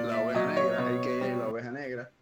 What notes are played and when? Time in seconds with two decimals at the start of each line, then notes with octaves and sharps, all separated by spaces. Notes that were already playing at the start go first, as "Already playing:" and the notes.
Already playing: A#2 D5
0.13 E5
0.35 F#3 D#5
0.57 C#5
0.78 B2
1.21 G3